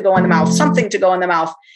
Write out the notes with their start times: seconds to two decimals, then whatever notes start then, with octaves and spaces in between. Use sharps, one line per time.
0.16 C3 F3 A3
0.43 C3